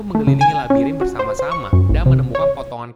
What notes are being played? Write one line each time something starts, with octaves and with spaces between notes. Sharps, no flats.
A3
C#3
G#5
C#4
F#4
C5
C5
C#6
F#2
A1
C3
C#5